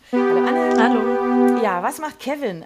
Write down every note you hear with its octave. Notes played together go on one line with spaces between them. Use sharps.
B3 G4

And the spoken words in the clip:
Hallo Anne. Hallo. Ja, was macht Kevin?